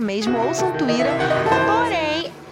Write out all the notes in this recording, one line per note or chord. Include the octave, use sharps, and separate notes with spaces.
G#4
C3 F#4
E4
C3 F#4
D#3 A4
D#3
E3 D#5
E5
C3
E5
D#3 F#5
D#5
F#2
A4
E3 C5